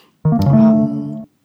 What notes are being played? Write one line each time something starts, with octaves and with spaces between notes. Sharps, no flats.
D#3
A#3
G2
C#3
A3